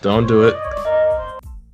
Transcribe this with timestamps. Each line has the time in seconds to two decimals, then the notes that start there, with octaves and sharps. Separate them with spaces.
0.08 C5
0.22 C#5
0.38 D5
0.55 D#5
0.64 C#5
0.70 D5
0.85 A#4 D#5
1.17 C5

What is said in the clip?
Don't do it.